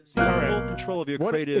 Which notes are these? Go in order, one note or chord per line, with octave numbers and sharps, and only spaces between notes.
A1 B2 F#3 A#3 F5 F#6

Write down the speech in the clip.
So you have All right. full control of your what creative.